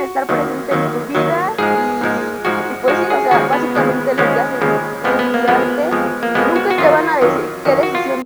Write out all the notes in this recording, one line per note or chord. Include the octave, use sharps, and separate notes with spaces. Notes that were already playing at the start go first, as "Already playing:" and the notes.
Already playing: F#4
D#2 D#3 F#3
D#2 D#3 F#3
D#2 D#3 F#3
G#2 F3 G#3 G#4
G#2 F3 G#3
G#2 F3 G#3 F#4
G#2 F3 G#3 F#4
G#4
D#2 C#3 F3 G#3 F#4
B3
D#2 C#3 F3 G#3
D#2 C#3 F3 G#3 C#4
D#2 C#3 F3 G#3
F2 F3 G#3 B3
B3
A#3
F2 F3 G#3 B3
F2 F3 G#3
A#3
F2 F3 G#3 B3
F#4
F#4
F2 D#3 F#3 F4
F2 D#3 F#3
F2 D#3 F#3
F#4
F4